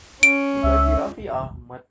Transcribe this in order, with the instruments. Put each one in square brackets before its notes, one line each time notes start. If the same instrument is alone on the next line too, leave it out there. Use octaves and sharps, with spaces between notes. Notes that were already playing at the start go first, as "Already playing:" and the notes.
[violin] C#4 [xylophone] D7
[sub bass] C#2 [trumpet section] E5